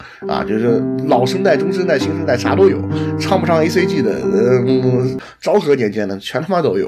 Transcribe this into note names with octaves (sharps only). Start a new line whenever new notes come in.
G3
C3
G3
G3
G2
G2
D#3
A#3
G3
G3
C3